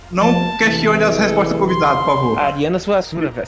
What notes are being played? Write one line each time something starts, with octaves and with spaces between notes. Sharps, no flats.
F3 A5
C3 E3
G#4 A4
C6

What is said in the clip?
Não questione as respostas do convidado, por favor. Ariana Suassuna, velho.